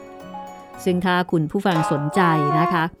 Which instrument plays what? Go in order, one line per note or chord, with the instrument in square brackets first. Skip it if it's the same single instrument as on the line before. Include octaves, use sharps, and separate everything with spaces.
[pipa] D3 G#3
[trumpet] F#4 [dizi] C#6
[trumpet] F4